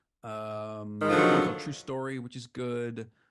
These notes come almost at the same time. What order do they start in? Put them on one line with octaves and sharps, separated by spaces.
D#3 G#3 F3 D3 F#3